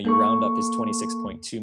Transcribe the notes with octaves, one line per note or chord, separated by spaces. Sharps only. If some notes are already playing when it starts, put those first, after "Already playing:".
A#3 A4 C#6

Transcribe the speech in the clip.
you round up his 26.2